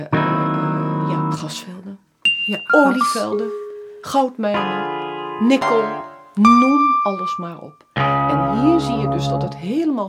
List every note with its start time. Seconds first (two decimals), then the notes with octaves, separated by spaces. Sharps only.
0.13 D#3 F#3 A#3 C4 D#4 E4
2.25 F7
2.70 F6
3.01 D6
3.32 G#4
4.54 D3 F3 F4 G#4 B5 D#6
5.61 D3 C#5 E5 F5 G5 A#5 C6
6.45 D6
7.97 C#2 C#3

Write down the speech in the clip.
uh, uh, ja, gasvelden, ja, olievelden, goudmijnen, nikkel, noem alles maar op. En hier zie je dus dat het helemaal